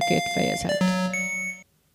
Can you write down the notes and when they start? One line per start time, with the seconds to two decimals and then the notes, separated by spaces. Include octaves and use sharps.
0.01 F5
0.69 D5
0.81 F#3
1.14 C#7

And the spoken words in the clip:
két fejezet.